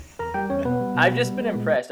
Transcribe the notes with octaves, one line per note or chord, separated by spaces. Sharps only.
E2 A#4 A#5
G3 G4 G5
E2 C#4 C#5
B2 B3 B4
G3
B2
B2
G3
G#3
A#2